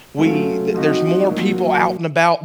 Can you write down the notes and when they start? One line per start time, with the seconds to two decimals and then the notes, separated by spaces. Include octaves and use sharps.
0.18 F#3 A3 C#4 F4
0.74 F3 C4 D#4 F#4
1.30 A#2 F#3 A#3